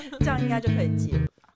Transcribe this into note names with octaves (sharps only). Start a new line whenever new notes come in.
F#1 D2 D3
C#3 B3
G#2 D#3 A3
D#2 C3 D#3